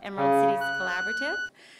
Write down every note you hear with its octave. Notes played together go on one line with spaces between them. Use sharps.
C#3
F#6